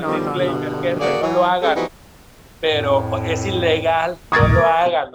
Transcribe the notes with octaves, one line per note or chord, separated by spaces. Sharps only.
F#2 B2 D3 D#3 F3 G3
G2 B2 D3
A#3 F#4 G#4 D5
E3 F#3
G#3 C#4 G4 A4
E3 F3 G3 B3 D#4 F#4
F2 A2
C3 G#3 A#3 A#4 C#6 D#6 G#6 A6